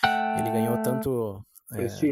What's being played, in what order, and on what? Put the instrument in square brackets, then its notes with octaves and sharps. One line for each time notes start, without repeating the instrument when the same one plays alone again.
[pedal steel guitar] A3 F#5 G5 F#6